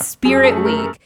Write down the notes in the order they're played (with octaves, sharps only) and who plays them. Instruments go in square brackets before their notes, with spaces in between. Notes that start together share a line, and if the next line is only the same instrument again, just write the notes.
[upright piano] F#2 G#4
A4
A3
A#4
A3